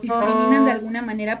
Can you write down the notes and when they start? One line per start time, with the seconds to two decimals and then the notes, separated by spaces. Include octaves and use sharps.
0.09 A#3
0.20 G#3
0.25 A3